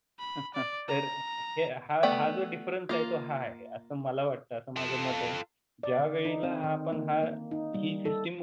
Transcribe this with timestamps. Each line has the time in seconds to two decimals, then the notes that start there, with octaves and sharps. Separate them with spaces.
0.19 B5
0.54 D5
0.88 A#5
2.03 A3 B3 D5 G5
2.89 A#3 F4
4.76 F4 A4
5.83 D5
5.99 D3
6.25 D#4
6.43 C4
6.64 D#3
6.92 A#3
7.23 A#3
7.51 D#4
7.74 G3
8.05 A4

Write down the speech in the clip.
तर हे हा हा जो डिफरन्स आहे तो हा आहे. असं मला वाटतं असं माझं मत आहे. ज्या वेळेला हा आपण हा ही सिस्टीम